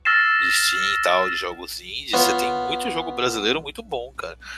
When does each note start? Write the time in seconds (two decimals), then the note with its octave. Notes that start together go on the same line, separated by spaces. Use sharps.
0.05 E6 F6 A6 A#6 C7 E7
2.13 B3 F4 C#5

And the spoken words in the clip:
de Steam e tal, de jogos indie, você tem muito jogo brasileiro muito bom, cara.